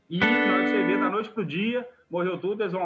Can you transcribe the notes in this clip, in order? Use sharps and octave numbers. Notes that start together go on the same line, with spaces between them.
B3 D4 A4